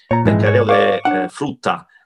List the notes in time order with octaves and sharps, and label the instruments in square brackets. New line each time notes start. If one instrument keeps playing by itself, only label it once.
[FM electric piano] A#2 [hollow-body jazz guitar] C#5 A#5
[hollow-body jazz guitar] F2 E3 G#3 [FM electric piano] G#2
[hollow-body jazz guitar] G#3 C#5
[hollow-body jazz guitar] D5 F5 [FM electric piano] C#6 D6
[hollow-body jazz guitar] D4 F#5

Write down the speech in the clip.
mercadeo de uh, frutta,